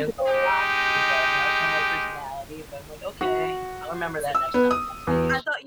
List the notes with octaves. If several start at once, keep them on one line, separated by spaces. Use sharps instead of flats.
G#3 D#4 G4
F#4
E6
B3
D#6
E2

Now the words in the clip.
a little cocky, but you know, I was showing a little personality. But I'm like, okay, I'll remember that next time I'm on stage. I thought